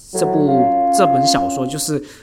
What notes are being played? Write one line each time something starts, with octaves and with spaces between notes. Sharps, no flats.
A2 F#3
C#4 F4